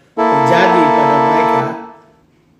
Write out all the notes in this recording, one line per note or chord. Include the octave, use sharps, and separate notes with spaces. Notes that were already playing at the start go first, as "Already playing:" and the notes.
A#3 E4 A4